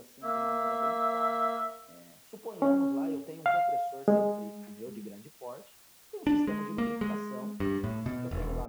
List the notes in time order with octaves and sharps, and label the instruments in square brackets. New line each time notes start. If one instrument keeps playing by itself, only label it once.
[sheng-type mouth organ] A#3 [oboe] E5
[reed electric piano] C#4
F5
G#3
[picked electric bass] D4
G#3
A#3
G#3
G2
A2
B2
E1